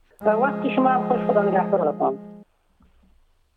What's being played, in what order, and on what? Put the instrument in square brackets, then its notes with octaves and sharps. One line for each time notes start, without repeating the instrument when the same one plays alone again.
[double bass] F3 G#3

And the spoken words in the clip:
وقتی شما هم خوش خدا نگهدارتان